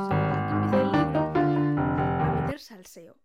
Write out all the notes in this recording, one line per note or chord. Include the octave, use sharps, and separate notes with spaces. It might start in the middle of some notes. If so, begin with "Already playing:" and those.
Already playing: G3
G#1
G#1
G#2
G3 C4
D#2 D4
D#2 D#4
D3 F4
D3
F1
F1
D#2